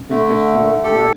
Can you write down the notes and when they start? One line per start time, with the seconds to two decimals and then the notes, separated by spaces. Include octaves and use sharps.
0.10 D3 A3
0.84 G4 A4